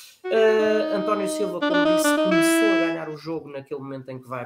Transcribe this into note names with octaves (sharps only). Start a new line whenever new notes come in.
F#4
G4
F#4
D#4
D4
D#4
D4
D#4
D4
D#4
E4